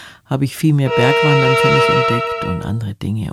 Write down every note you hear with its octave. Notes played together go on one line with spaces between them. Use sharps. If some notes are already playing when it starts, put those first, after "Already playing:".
A#4 E5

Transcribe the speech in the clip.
habe ich viel mehr Bergwandern für mich entdeckt und andere Dinge.